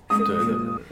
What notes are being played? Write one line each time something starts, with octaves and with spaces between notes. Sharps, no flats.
G#3 D#6
A#2